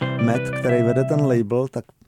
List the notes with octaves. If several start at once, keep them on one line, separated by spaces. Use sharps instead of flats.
C3 E3 G3 C5
D5
B4
D5
D5
E5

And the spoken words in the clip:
Matt, který vede ten label, tak